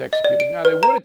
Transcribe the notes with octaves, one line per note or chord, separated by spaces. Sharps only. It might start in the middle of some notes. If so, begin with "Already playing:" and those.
D#5
D5
D7
B4
A#5